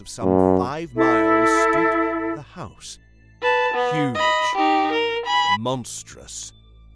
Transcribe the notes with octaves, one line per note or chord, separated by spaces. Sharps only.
F#2
E4 A4
B4 A5
B3
D#5 B5
D#4 G4
A#4
G#5 B5